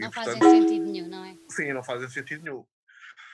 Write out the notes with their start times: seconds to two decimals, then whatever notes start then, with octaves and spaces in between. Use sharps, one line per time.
0.41 E4 G#4 F#5